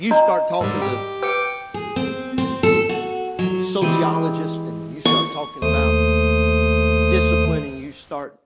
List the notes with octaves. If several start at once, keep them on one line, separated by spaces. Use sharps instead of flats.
D4 D#5 A#5
G#2 G3 A#4
G4
B4 G5 D6 C#7
G#4
C4
C4
A4
F#4
F#3
E3 G3 G#3 C4
C#6
D#2 A3 C5 D#6